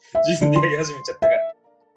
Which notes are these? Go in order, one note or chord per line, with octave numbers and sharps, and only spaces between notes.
E5
D3
C6
E5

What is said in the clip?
自分でやり始めちゃったから。